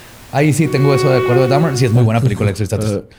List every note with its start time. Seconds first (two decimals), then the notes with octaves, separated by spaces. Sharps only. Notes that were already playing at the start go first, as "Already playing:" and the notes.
0.64 F#4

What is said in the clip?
Ahí sí tengo eso de acuerdo de Dahmer. Sí, es muy buena película El Exorcista 3.